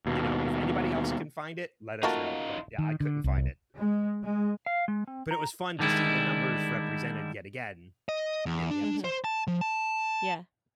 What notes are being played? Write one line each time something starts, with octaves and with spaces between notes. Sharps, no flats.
D#2 B2
F3 A3 A#3 D#4 F4 F#4 A#4 A5
D#3
D3
C2
G#3
G#3
F5
G#3
C4
A#5
D3 D#3 G3 G#3 E4
D#5
E2
D4
C5
A5
F3
A5